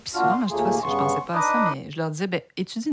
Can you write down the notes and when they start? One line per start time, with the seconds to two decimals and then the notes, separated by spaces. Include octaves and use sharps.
0.15 A#2 D4 F4 F#4 F6
0.32 C6
0.50 D#2 A#2 A3 A#3 G#4
0.83 G2 C#3 B3 C6 C#6
1.34 D4 D#4 B4 D#5 D6 D#6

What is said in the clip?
Puis souvent, moi, je ne pensais pas à ça, mais je leur disais, ben, étudie